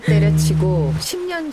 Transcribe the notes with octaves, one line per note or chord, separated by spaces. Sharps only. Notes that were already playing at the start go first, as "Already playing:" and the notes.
D2 D#3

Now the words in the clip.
때려치고 10년